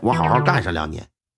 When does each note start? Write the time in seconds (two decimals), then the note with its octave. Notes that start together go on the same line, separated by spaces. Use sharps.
0.12 E3
0.23 D#3
0.35 D3
0.45 C#3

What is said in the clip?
我好好干上两年，